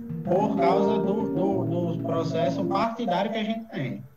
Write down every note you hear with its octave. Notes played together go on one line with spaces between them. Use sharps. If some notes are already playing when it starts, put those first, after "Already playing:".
Already playing: A#3
E3
G3
C#4
G4
A#4
F3
A#3
C#4
E4
A#2
F3
A3
C#4
E3
A#3
C#4
F4